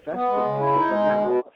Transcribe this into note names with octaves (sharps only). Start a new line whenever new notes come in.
B3
G#3
C#3
E4
D#4
G#3
B2
B2